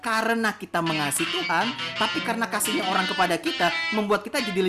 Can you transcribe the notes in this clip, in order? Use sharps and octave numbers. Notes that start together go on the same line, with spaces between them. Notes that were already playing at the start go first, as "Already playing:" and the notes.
A3
G3
F3
D3
E3
F3
F3
A3
C4
D4
C4
D4
E4
F4